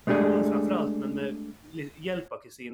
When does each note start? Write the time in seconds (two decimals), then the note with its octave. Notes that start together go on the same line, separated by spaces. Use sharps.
0.07 G#3 A3 D4 G4 G#4